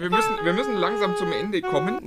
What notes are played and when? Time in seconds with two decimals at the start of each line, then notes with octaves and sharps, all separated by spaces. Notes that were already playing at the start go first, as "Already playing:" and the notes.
0.12 A4
0.38 G#4
1.63 F#4